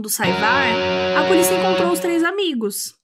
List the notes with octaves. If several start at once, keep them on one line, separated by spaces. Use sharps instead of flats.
F#3 A#4